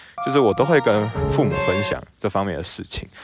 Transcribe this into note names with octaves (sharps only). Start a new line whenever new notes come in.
F5 D6
F3 A#4
C#3 G#3 A4
F#3 C5 C#5 A5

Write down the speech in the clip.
就是我都会跟父母分享这方面的事情。